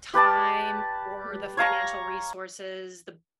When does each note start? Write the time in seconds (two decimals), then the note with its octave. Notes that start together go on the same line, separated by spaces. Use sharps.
0.14 G4 B4 D5 A5
1.57 C#5 F5 A#5 C#6